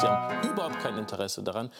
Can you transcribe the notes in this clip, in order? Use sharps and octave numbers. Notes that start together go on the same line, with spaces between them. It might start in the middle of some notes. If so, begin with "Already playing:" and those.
Already playing: B2 F#3 B3 D#5 F#5
F3 G#3 B3
F3 G#3 B3